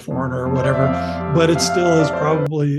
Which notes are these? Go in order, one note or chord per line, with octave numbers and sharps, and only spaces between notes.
F2
F2
C5
D5
E5
F2 F5
C3
F2 F5
F5
E5
C3
D5
C5
B4